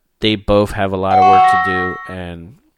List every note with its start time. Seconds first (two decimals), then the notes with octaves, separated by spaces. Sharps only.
1.11 F#5
1.22 C#6
1.33 E6
1.44 A#6